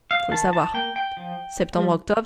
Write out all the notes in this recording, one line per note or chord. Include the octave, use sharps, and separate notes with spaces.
F5
D#3 A5
A5
A#3 G5
G5
F3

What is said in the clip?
faut le savoir. Septembre-octobre, mm.